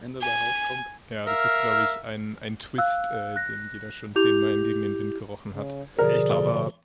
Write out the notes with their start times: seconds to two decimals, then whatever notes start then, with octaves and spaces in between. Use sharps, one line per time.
0.22 G#5
1.27 A#4 E5 F5
2.78 F5 E6 F#6
3.36 F#6 A#6
4.15 E4 G4 D6 G6 F7
5.51 C#3
5.99 B2 D3 F3 G#4 A#4 D5